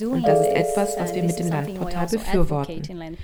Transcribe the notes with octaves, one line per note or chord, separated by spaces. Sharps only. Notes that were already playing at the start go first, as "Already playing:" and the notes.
G#4 A4 D5 E5 F5